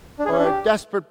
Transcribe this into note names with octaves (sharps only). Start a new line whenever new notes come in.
D4
G#4
C#4
D4
G4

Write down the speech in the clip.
or desperate